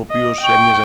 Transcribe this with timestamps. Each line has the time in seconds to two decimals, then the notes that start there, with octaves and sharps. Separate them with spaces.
0.11 D#5
0.41 G5 C#6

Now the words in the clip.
οποίος έμοιαζε